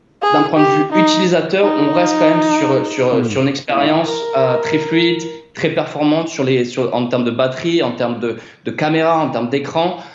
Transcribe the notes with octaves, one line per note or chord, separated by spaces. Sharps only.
G#4
G4
D#4
D#4
E4
A#4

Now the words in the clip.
d'un point de vue utilisateur, on reste quand même sur, sur, hmm. sur une expérience euh, très fluide, très performante sur les, sur, en termes de batterie, en termes de, de caméra, en termes d'écran,